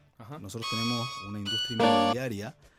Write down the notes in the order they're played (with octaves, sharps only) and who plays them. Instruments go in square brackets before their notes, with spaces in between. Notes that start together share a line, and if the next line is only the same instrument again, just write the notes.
[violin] C#6 D#6
F#6
[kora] A#3 D4 [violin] C#5 D5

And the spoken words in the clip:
Ajá. Nosotros tenemos una industria inmobiliaria